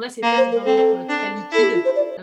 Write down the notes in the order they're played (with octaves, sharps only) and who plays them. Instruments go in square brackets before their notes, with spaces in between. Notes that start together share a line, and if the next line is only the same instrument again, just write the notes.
[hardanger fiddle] A#3
[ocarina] C5
A#4
[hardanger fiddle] C4 [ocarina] A4
[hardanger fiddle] D4
[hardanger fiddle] E4 [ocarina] A4
[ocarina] G4
F4
C5
D5